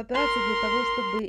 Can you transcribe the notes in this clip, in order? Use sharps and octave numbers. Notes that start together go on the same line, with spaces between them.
A#4 C6